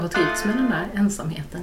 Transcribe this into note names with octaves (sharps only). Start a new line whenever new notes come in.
A3 F4 D#5 F#6